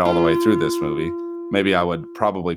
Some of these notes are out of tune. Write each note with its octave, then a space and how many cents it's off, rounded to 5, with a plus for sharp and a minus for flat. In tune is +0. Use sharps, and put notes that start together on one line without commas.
F4 -35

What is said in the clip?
all the way through this movie. Maybe I would probably